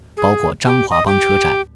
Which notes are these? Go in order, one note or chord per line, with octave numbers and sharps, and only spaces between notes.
G#4
G4
D#5
G4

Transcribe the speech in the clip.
包括张华帮车站、